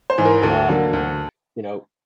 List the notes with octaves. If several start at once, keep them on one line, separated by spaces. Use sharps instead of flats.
C5
G#2 E3
A#4
D2 A4
D3 F#3 A#3
D2